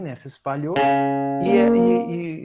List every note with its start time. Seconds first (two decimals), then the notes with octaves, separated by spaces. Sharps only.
0.76 C#3
1.46 A#3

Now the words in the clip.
né, se espalhou, e, e,